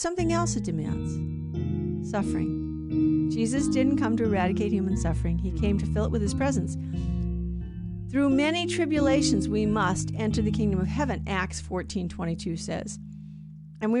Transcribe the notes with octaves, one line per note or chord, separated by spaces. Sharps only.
A#1 A#2 G#3
F2 D#3 A#3
F2 C3 D#3 G#3 F4
D#2 D#3 A#3 D#4
F2 C3 D#3 A#3 D#4
A#1 G#2 G#3 C4 D#4
F2 F3 G#3 F4
C2 A#2 A#3
D#2 D#3 A#3
F2 D#3 C4
C2 A#2 F3
G#1 G#2 F3
G#2 G#3 F4
D#2 D#3 C4 D#4
A#1 G#2 D#3
D#2 D#3 G#3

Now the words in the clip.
something else it demands suffering. Jesus didn't come to eradicate human suffering, he mm. came to fill it with his presence. Through many tribulations we must enter the kingdom of heaven, Acts 14:22 says. And we